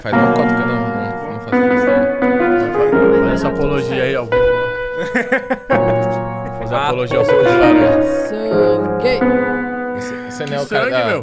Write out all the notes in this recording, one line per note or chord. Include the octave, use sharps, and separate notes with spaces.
B2 F#3 A#3
B3
B3
C#4
B3
F4
G#4
F#2 F3 G#3 A#4
B4
A#2 F#3 C#5
C#5
B4
F4
D#4
C#4
G#2 F3 G#3
B3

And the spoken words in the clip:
Faz mó cota que eu não, não, não faço freestyle. Faz, Mas faz vai essa apologia aí ao vivo, não, cara. Vou Fazer apologia ao suco de Apologia. laranja. Sangue. Você, você não é o cara sangue, da, meu?